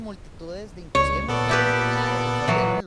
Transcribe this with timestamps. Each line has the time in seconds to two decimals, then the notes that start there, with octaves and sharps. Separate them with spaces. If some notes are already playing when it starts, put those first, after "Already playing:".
0.95 C#2 C#5
1.29 A#2 B3 A4 D5
1.49 E4 G4 B4
2.48 A#2 E3 F#3